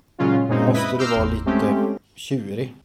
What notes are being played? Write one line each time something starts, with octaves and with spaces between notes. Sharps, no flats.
A#2 C#3 F#3 G#3 C#4 F4
F#2 A#2 C#3 G#3 C4 D#4
E4 B4 D#5 B5 D#6
A#5 C6 D6 E6 F6 G6
G#1 E2
G#3 A3 C4 C#4 G4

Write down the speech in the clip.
måste du vara lite tjurig.